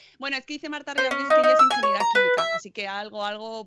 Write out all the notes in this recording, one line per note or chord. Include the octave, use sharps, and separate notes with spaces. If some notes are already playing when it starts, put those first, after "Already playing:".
C5
C#4
D#4
D#4
E6
G#5
C#5
A#5
B4
E5